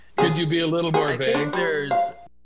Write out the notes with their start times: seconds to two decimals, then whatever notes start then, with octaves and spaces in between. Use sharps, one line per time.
0.18 G#4
0.94 G#4
1.34 D4
1.53 G3
1.91 F5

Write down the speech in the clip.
Could you be a little more I vague? think there's,